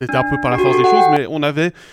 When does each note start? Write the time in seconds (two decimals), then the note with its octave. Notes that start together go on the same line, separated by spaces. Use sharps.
0.09 D4
0.51 G4
0.58 F#4
0.66 A4
0.71 G4
0.84 F#5
0.96 G5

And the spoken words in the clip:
c'était un peu par la force des choses, mais on avait